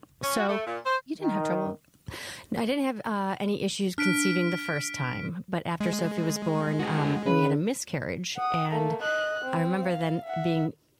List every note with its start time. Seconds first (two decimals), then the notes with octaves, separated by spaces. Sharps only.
0.23 C#4
0.37 F#4
0.49 A3
0.66 A#2
0.84 C5
1.20 D#3
3.98 D4 F6 B6 D7
5.80 G#3
6.80 F#4 G#4
7.26 C#3 B4
8.37 F#5 D#6
8.71 A3 A#3
9.02 D#5 F#6
9.44 C4
9.83 F5
10.25 E5 F#5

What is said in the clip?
So you didn't have trouble. I didn't have uh, any issues conceiving the first time, but after Sophie was born, um, we had a miscarriage, and I remember then being